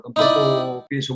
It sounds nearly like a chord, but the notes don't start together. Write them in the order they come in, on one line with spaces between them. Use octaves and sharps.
D#4 E4 D5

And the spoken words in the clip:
tampoco pienso